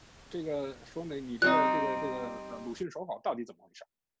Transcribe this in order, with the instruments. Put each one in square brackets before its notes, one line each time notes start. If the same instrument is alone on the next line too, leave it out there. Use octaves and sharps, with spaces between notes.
[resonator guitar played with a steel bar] G3 C4 D#4 [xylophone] F#6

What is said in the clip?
这个说呢，你这个这个这个呃鲁迅手稿到底怎么回事？